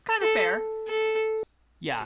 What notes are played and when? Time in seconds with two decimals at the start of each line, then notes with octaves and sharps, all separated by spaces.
0.22 A4
0.88 A4